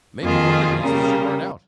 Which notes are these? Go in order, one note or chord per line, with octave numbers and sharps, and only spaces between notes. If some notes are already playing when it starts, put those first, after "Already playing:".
F2 D#3 A#3 F4 G#4
C#3 G3 A#3